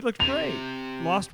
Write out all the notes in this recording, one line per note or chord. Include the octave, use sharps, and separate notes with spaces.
C3 F7